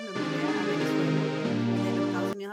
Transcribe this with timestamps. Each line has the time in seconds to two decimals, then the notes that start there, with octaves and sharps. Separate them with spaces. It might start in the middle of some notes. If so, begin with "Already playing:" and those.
Already playing: D5
0.15 C3 D#3 G#3 D4
0.48 G#4
0.79 C3 D#3 G#3 C4 D#4 A#4
1.45 A#2 G3 A#3 D4
1.76 D5